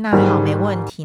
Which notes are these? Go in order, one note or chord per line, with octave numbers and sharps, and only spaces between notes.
G#2 D#3 G3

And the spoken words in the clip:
嗯”那好，没问题。